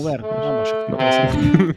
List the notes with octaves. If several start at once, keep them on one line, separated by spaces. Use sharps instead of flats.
A3
C3
D4